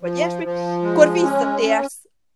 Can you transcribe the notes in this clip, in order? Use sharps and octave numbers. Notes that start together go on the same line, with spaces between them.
F3
F3
G#3
C#4
C#4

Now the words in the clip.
vagy ilyesmi, akkor visszatérsz